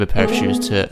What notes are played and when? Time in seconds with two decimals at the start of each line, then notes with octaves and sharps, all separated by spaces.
0.18 A3
0.25 G#4
0.32 B3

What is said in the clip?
a pair of shoes to